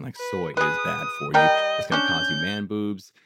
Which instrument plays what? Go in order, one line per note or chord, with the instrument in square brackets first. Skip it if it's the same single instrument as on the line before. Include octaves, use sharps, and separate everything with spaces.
[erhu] B4
[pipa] G#4 B4 [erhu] D#6
[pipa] G3 A#4 G5 [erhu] D#5
[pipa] C#4 D4 [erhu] G6